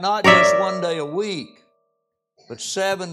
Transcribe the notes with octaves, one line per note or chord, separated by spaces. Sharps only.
A#4 C#5 D5 E5